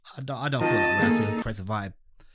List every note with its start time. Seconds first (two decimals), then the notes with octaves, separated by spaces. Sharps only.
0.61 D#3 F3 C4 D#5 A5
0.99 D#3 A#3 D#4 G#4 A4